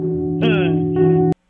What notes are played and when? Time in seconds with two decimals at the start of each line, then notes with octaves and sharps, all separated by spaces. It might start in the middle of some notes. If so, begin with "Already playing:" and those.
Already playing: E3 D4 F#4
0.13 E2
0.40 E3 D4 F#4
0.69 E2
0.96 E3 D4 F#4